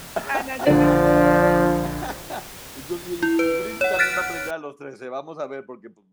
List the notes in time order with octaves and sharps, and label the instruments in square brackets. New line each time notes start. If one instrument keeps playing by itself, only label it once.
[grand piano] A#1 D3 [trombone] F3 [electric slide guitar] D5
[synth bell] E4
B4
C#5 F#5
F6 F#6 A6 B6 D7